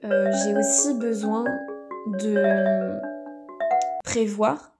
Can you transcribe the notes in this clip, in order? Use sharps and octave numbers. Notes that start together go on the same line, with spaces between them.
B4 C#5
E5
C#4
D5
C#4 C#5
G#4
B4
C#4
C#4 D5
G#4
F#4
C#5
F#4 C#5
E5
D5
C#5
E5
B4
D4
D4
F#4
E5
B4 F#5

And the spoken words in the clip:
euh, j'ai aussi besoin de prévoir